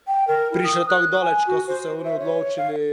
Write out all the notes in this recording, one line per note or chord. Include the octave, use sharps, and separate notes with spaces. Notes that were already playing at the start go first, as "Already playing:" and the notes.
G5
A#4
E4
D#6
F#6
G#5
F#4
C5
E5
C#5
F5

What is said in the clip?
prišle tako daleč, ko so se oni odločili